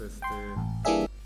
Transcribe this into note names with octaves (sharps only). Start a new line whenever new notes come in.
G5 C6
A1
E3 G3 A#3 D4 G#4 E5